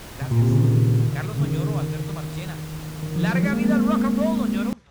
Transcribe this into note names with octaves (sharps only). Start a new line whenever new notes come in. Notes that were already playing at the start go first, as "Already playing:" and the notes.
C3
A#2
C3
C#3
D#3
C#3
D#3
D#3
F3
F#3
G#3
A#3
C4
A#3